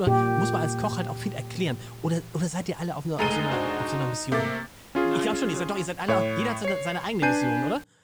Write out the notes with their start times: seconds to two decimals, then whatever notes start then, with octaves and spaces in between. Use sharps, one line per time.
0.07 A#2 G4
3.19 F1 G#3 A3 D#4 A#5 A6 D#7
3.51 D4 F#4 C5
4.32 C3 A3 A#3 D6 A6
4.95 C#4 F4 G#4
6.08 A2 C#5
6.65 C#5 C7
7.22 D4 B4 G#5 G6 C7 D#7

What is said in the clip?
oder muss man als Koch halt auch viel erklären? Oder, oder seid ihr alle auf, einer, auf so einer, auf so einer Mission? Nein, ich glaube schon, ihr also- seid doch, ihr seid alle, jeder hat seine, seine eigene Mission, oder?